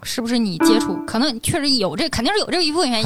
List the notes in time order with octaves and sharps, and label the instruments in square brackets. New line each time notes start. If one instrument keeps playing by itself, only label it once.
[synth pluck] D4 E4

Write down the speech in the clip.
是不是你接触可能确实有这，肯定是有这一部分原因。